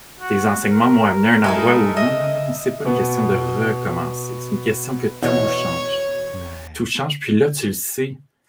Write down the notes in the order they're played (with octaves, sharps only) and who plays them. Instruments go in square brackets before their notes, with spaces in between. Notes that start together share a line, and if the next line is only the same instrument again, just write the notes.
[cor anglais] F#4
A#4
[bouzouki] G#3 A3 E4
D#5 E5
[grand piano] B2 B3
[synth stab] E2 B2 [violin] C#5